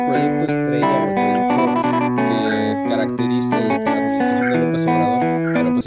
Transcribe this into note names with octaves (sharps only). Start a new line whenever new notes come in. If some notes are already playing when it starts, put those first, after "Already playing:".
Already playing: B3
D3
D3
G3 E4
B3
B2 D4
E4
D4
E4
B2 D4
E4
D4
A3 C#4
C#4
B2
B2
A3 D4
C#4
C#4 D4
B3
E3
B3
E3
B3 D5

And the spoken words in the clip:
proyecto estrella o el proyecto que caracterice la administración de López Obrador, pero pues